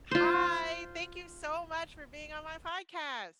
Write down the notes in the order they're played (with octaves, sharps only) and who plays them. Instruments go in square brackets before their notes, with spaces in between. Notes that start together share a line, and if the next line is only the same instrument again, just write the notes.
[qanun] F4 C5